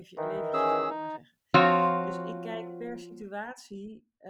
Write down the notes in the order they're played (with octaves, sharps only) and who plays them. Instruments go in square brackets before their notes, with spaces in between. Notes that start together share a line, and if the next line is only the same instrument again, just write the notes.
[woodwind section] D#3 E3
[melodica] C#4 G#4 E6
D#4
[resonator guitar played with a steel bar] F3 C4 F4 F#4 C#5